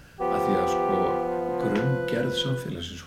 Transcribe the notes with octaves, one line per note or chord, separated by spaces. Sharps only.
F3 B3 G4
B4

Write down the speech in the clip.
að því að sko grunngerð samfélagsins